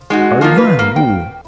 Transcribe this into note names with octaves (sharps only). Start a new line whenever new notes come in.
G#3 D#4 F#4
F3 A#3 D#4 F4
B4
A#3
G5